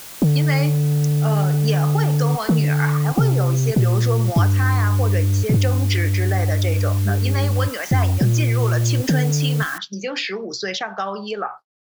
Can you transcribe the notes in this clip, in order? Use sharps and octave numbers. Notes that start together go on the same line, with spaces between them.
D3
D#3
D3
C3
A#2
G2
A2
G2
F#2
A#2
D3